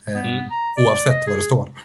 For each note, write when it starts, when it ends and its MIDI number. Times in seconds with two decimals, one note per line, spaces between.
0.15 0.45 59
0.51 0.71 82
0.77 1.05 74
1.09 1.25 75
1.27 1.49 68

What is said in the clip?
Eh, mm. Oavsett vad det står.